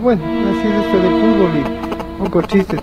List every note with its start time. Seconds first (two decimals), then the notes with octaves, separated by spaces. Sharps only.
0.17 A#3 E4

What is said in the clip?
bueno, así es esto del fútbol y un poco chistes,